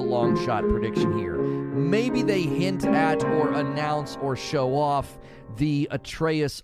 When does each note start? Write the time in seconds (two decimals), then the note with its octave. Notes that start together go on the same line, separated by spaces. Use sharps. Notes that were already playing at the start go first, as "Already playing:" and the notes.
Already playing: G#3 F4
0.23 F3
0.59 G#3
0.97 F3
1.34 C#3
1.72 C#3
2.08 C#3 D#4
2.47 C#3
2.83 G3 C#4
3.02 A#3
3.20 C3 C4
3.39 C#4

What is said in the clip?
long shot prediction here. Maybe they hint at or announce or show off the Atreus